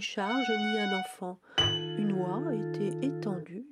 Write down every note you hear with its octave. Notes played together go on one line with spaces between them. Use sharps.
F#5
D#3 F4 A4 F#7